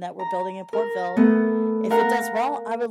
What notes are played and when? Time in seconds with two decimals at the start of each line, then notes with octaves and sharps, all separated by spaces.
0.19 A#5
0.73 A#4
1.17 A3 B3
1.90 A#4 F5 F#5 A#5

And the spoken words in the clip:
that we're building in Portville. If it does well, I would